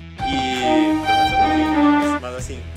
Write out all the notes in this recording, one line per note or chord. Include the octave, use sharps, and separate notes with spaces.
G5
D#4
G5
D#4
D4